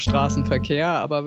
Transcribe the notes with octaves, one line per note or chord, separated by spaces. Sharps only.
F#1 F#2 G#3 A3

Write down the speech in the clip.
Straßenverkehr. Aber